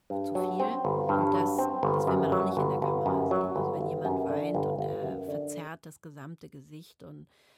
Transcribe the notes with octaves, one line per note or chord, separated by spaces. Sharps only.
G2
F#3
C4
G1
G2
F#3
C4
G1
F#2
F#3
G1
G1
F#2
F#3
G1
G1
F#2
D3
G1
G1
F#2
D3